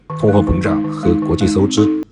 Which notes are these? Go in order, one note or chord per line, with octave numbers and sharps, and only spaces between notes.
D#3
G#3 D#4
D#3
G#3 D#4
D#3
G#3 D#4
D#3
G#3 D#4
C4
D#4 A4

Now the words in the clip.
通货膨胀和国际收支。